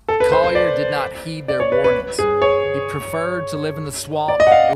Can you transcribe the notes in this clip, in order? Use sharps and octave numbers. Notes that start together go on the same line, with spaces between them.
A4
B4
C5
C5
D5
D5
C#5
B4
B4
G#4
C#5
D5
D#5
F#5
F5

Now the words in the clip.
Collier did not heed their warnings. He preferred to live in the swamp or